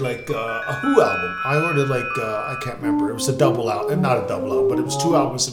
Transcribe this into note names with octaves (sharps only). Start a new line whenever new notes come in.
D7
C#6
F#6
G#6
E6
D#7
E6
D#7
D6
D4
C4
E4
F4
G#4
F#3
B4
C4
G4
D#4
C#3
D4